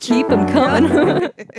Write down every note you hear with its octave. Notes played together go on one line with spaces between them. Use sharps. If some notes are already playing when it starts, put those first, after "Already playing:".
E4 A4
F#2 F#3 D4 F#4
F#2 F#3
B3 E4
D3 F#3